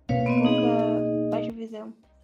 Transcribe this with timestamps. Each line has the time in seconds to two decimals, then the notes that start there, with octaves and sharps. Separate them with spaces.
0.09 B2 A#3 B4 C#5 F5
0.26 B3 C4 D#5
0.45 D#4 G#4 D#5